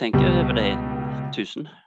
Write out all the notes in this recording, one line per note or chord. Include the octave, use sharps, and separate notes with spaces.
C#2 B2 G3